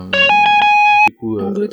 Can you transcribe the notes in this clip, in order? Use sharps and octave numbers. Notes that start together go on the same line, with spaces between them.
C#5
G#5
G#5
G#5